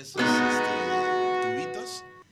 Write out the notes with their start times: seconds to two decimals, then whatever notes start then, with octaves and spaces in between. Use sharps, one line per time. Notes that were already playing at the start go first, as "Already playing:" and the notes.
0.18 G#3 B3 D#4 F#4